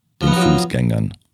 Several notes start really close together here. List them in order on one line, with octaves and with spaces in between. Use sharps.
F3 B3 D#4 F#3 F4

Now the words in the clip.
den Fußgängern